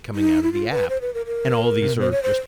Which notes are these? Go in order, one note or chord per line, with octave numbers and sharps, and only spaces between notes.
D#4
E4
F4
B4
C5
B4
A#4
A#4
C5
C#5
C5